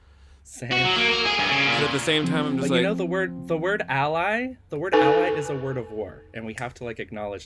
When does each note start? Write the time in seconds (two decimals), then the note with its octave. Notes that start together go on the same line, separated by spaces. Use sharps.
0.72 F#4
0.85 F#3
0.98 A#3
1.10 A#4
1.26 G#4
1.39 G2
1.51 C#3
1.67 A#2
2.23 F3 C4
4.93 D#4 A4 B4 G#5